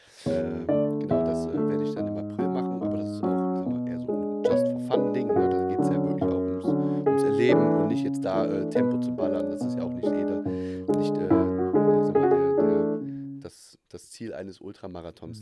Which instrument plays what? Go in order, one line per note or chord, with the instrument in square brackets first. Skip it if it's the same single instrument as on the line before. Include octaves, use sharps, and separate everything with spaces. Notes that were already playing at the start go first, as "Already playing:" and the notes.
[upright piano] E2 C#5
D3 A3 D5
E2 E5
D3 A3
G#2
F#3 C#4
G#2
F#3 C#4
B2
G#3 D4
B4
B2 C#5
G#3 D4 B4
G#4
F#2 F#4
D3 F#3 C#4
F#2
D3 F#3 C#4
C#3 G#4
E3 A3 D4
C#3
E3 A3 D4
B2 B4
G#3 D4 C#5
B2
G#3 D4
F#2
D3 G#3
F#2 E4
F#4
D3 G#3
G#4
C#3 G#4
F#4
G#4
E3 A3 D4
C#3